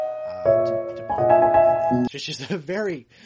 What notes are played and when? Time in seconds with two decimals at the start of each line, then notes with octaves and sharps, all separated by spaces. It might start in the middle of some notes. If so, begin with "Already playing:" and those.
Already playing: D#5 F#5
0.45 A#2 C#5 E5
1.09 G#5
1.18 A#2 D#5 F#5
1.29 E5 G#5
1.42 E5 G#5
1.54 E5 G#5
1.91 B2